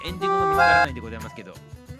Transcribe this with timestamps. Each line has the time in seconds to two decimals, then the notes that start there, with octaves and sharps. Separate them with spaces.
0.21 G4
0.58 C5 F5 G#5